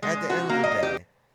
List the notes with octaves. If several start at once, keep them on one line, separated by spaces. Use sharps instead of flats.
G#3
F#4
A#3
D#5
G4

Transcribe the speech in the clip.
At the end of the day,